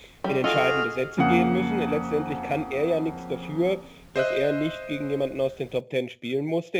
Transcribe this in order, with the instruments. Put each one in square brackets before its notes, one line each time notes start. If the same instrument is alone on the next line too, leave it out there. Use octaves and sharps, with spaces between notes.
[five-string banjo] G3
[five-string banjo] F4 A4 D#5 [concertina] F#4 G#4 [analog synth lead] F6
[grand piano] F2 C#3 A#3 F#5
[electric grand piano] C5 D#5 E5 F#6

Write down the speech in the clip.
in entscheidende Sätze gehen müssen. Letztendlich kann er ja nichts dafür, dass er nicht gegen jemanden aus den Top Ten spielen musste.